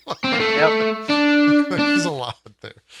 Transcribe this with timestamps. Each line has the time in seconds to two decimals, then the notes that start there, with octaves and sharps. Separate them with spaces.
0.24 C4
0.32 A#3
0.40 A3
1.09 D4
1.79 D4